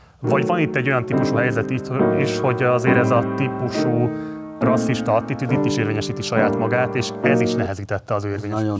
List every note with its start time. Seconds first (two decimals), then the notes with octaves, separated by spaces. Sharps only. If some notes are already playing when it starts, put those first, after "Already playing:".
0.24 D#3 F#3 A3
1.12 D3 G3 C4 D#4
1.99 A2 F#3 A#3 D#4
2.87 A2 G3 C4 D#4
3.75 D#3 A3 D#4
4.61 A#2 A3 C4 D#4
5.49 D3 G3 D4
6.36 A2 G3 A#3 D4
7.23 A#2 F#3 A#3 D#4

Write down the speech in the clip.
Vagy van itt egy olyan típusú helyzet is, hogy azért ez a típusú rasszista attitűd itt is érvényesíti saját magát, és ez is nehezítette az érvényesítést.